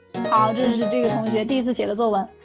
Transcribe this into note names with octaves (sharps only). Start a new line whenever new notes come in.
F#3 A#3
D#5
B2 C#5
F#3 A#3
D#2 D#5
G#3
C#3
A#2
G#3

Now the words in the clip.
好，这是这个同学第一次写的作文，